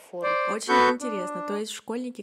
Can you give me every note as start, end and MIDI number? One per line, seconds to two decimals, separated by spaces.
0.23 0.52 72
0.23 0.52 74
0.69 0.89 59
0.69 0.89 66
0.69 0.89 69
0.69 0.89 71
0.69 0.89 85
0.69 0.89 91
1.01 1.56 62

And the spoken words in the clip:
форм. Очень интересно. То есть школьники,